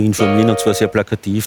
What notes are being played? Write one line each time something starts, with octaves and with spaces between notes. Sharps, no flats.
A#4 C#5 D#5 F5